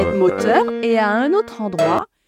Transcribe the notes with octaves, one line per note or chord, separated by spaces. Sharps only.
C5
A#3
A2 F#3 E5